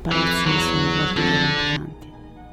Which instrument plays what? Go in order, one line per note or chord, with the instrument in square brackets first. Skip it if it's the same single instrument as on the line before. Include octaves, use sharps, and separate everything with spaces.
[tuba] F2 [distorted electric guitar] E3
[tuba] E2 [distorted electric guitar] F#3
[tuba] F2 [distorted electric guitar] D3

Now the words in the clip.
palazzi sono avvolti dai rampicanti